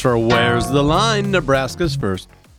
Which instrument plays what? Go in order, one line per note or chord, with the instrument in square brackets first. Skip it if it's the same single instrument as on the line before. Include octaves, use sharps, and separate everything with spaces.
[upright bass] A#2
[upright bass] G#2 [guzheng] F3 A#3 D#4 F#4 A#4
[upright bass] A#2
B2
C#3
D#3
C#3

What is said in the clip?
for Where's the Line? Nebraska's first